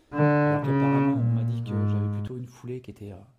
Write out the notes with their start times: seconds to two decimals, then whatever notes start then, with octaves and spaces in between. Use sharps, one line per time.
0.14 D3
0.66 C#3
1.17 A#2
1.67 G#2